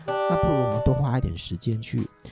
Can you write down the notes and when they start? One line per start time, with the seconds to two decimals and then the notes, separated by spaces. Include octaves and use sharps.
0.08 D4 G4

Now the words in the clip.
那不如我们多花一点时间去